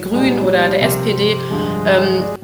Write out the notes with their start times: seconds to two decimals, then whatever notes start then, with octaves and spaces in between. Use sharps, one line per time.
0.12 A#2 G3 G#3 D#4 G#4
0.81 C3 F3 C4 G4 A#4
1.50 G2 D3 F3 G#3
2.20 D5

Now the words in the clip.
Grünen oder der SPD. Ähm,